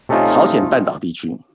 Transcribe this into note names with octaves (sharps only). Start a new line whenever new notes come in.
C3 A3 C#4 D#4 F4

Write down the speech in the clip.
朝鲜半岛地区。